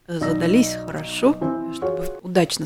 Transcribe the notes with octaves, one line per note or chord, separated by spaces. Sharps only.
B1 D#4 D5 D#5 E6 A#6
E3 C4 C5
F4 F#4 G#4 C#5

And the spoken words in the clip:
задались хорошо, чтобы удачно